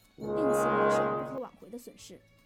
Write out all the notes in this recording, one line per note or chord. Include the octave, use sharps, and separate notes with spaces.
C#2 A#2 D#3 G#3